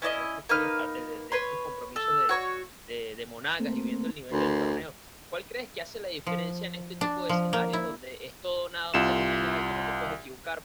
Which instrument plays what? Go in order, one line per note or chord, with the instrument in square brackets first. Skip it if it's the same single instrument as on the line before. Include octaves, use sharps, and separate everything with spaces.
[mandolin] C#4 E4 D5 D#5
A#3 D#4 B4 F6
B4 C#5 C6
A4
F#4 C#5 C#6
[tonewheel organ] A3 A#3 C4
[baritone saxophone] D2 [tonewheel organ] A#4 B5 C6
[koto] F3
D4
F3
A#3
E4
[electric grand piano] C2 F4 E7